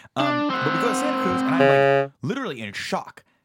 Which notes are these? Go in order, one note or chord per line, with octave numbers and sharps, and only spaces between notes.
D4
C4 F#5
C#3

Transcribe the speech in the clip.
Um, but we go to Santa Cruz, and I'm like literally in shock.